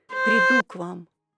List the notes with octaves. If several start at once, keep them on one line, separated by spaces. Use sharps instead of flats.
C5